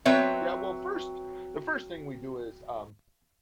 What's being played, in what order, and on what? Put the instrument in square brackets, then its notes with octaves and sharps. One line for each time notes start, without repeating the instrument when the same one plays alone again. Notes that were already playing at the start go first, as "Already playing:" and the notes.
[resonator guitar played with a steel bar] F#3 C4 F#4 B4 C#5 E5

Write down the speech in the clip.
Yeah. Well, first, the first thing we do is um,